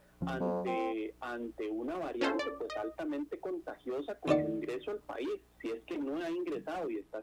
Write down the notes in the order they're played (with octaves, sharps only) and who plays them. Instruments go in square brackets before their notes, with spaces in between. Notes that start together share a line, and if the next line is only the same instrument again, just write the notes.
[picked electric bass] D2 F3 C#4
[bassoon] F2 [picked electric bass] F#3
[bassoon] C4
[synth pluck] C#4 F4 A4 C5
D5
D#5
[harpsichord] F2 D#3 D5 F#5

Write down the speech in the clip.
ante, ante una variante pues altamente contagiosa cuyo ingreso al país, si es que no ha ingresado y está